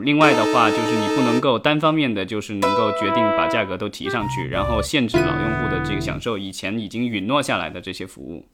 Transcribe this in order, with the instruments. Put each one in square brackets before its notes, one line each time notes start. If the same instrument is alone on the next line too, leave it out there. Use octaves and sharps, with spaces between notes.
[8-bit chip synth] D#4 A4
[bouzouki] B4 E5
[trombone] E4
[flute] G4
[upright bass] C2 [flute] A#5
[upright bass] G1 C#2 [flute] D5
[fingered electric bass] E1 D3 [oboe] B3 [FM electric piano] E4 [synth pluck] F4 B6 D#7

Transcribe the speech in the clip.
另外的话，就是你不能够单方面的，就是能够决定把价格都提上去，然后限制老用户的这个享受以前已经允诺下来的这些服务。